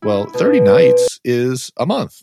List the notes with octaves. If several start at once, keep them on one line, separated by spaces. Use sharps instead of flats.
E4
B2
C4